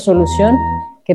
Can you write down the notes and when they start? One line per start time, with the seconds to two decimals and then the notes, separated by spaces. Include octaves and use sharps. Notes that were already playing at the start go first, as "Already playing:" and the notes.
0.16 E2 A#5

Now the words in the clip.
solución que